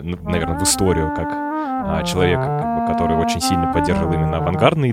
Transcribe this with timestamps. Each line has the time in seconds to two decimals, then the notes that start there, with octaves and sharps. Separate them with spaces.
0.25 G#3
0.41 C4
0.57 D4
0.72 C4
0.88 D4
1.20 D4
1.51 D#4
1.67 C4
1.83 G3
1.99 F3
2.15 D3
2.31 C3
2.46 D3
2.63 A#3
3.42 C4
3.74 D4
3.89 G3
4.05 D#3
4.37 D3
4.52 D#3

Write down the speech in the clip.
ну, наверное, в историю как а, человек, как бы, который очень сильно поддерживал именно авангардный